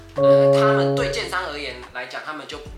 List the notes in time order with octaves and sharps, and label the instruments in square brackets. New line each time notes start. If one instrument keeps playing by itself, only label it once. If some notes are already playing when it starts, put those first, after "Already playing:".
[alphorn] C#3 [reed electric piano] C#5